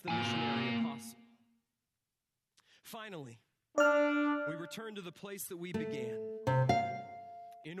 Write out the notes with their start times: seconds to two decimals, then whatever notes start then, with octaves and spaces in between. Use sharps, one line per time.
0.08 A#3 G#5
3.78 D4 D5 F6
5.74 A3
6.47 C3
6.69 F5